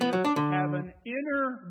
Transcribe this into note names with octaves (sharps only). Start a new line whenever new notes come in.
B3
F#3
D4
D3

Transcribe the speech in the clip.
is have an inner